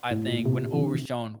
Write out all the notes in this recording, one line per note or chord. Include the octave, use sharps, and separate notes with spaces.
A2
A#2
C3
E3
D3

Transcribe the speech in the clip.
I think, when Overshown